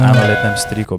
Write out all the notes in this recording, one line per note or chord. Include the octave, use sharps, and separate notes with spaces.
B4 C#5 D#5 F5 F#5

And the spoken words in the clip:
Ja. enoletnem striku